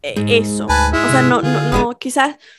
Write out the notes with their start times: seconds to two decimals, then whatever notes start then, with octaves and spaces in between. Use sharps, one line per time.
0.16 G#2 G#3
0.69 D2 B4 G#5 A5
0.93 G#3 E4 E5
1.10 C3
1.43 D3 F4 G#4
1.72 F1 D3 G#3 B3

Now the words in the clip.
eso. O sea, no, no, no, quizás